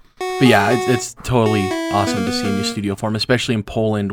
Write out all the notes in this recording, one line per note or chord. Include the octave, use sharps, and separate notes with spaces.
F#4
G#4
F#4
F#4
E4
B3
A#3
B3
A#3